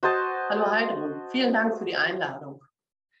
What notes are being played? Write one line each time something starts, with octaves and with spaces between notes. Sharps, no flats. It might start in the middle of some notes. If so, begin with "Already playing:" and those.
F#4 C5 D#5 A5